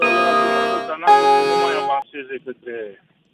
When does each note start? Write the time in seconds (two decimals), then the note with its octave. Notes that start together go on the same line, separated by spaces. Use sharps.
0.02 G2 C3 A#3 D#6
1.07 C#3 F#3 G#4 G#5